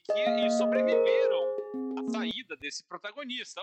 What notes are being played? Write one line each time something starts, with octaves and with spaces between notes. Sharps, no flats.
G#4 D#5
A#3 F5
A#3 D#5
G#4 D#5
G#4 C5
G#4 A#4
G#4 C5
G#4
G#4
G#4
C4
G#4
A#3